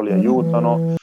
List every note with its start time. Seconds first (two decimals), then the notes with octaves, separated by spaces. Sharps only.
0.09 F#3
0.23 A3
0.36 E3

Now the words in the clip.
li aiutano